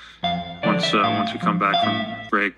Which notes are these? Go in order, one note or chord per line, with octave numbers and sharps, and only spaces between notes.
F2 F5
D3 F3 D5
E5
A2 F5
F3
F5
A2 E5